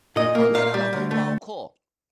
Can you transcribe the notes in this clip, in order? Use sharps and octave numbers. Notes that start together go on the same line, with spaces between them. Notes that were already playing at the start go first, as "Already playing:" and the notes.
A#2 D#5
A#3
A#2 F5
G3
D2
A3